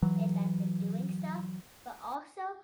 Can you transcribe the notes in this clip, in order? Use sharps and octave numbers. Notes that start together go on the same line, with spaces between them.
E3 F#3